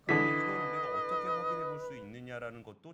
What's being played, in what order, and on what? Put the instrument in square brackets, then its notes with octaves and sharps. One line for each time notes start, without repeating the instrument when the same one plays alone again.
[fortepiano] D3 E3 [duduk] B4 [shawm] D#5 [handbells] B6